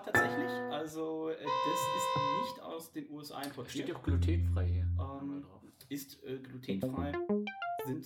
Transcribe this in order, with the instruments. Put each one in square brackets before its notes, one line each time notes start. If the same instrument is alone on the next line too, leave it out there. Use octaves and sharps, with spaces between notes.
[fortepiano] A#2 G#5 E6 [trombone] B3 [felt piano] A6
[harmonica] C5 B5 C6
[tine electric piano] F2
[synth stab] G2
C3
F2
F4
G#3
G5
F5
A4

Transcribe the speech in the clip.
tatsächlich. Also äh, das ist nicht aus den USA Steht importiert. ja auch glutenfrei hier. Ähm, ist äh, glutenfrei, sind